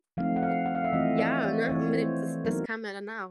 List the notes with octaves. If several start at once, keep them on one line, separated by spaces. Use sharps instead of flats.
F3 A3 C4 D#4 F5
F#5
F5
F#5
F5
E5
E3 A3 C4 F4 D#5
D5
C#5
E3 A3 C4 E4 C#5
C5
F#3 B3 D#4 A#4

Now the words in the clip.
ja, ne, und mit dem, das, das kam ja danach.